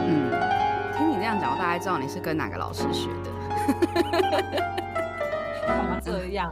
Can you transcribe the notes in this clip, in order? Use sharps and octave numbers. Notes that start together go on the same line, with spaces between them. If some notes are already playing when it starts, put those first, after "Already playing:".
Already playing: A#2 F3 G#3 C#4 F#5
F5
F#5
G5
G#5
A#5
A5
A#5
A5
C#3 F3 A#3 C#4
G#5
G5
F5
E5
D5
D#5
D#5
A#2 G3 B3 E5